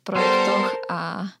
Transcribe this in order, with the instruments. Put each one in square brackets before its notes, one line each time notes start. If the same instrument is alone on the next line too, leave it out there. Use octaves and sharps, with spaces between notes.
[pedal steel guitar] G3 B3 [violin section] A4 A#4 C5 [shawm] C6